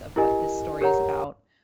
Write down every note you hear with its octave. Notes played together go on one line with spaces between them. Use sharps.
E4 G4 A#4 D#5 G#5
G4 A#4 C#5 F#5 A#5